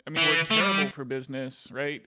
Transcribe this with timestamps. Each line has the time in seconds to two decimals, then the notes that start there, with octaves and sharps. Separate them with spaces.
0.18 E3
0.51 A3
0.61 G3